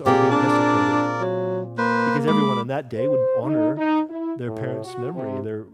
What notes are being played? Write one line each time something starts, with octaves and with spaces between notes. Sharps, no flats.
A#2 C4 G4 G#4 A#4 D5
D4
F#3
A#3 B4 C5
G#3 B5 D6
C5
D#4
D#4
E4
A2
F#4
C3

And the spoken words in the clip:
are being desecrated. Because everyone on that day would honor their parents' memory, their